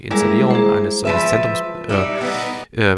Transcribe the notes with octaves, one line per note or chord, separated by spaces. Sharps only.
G3 G#3 A#3 E4 G#4 A#5
G#4 C5
F3 B4 E5
G3 D#4 E4
B3 D#4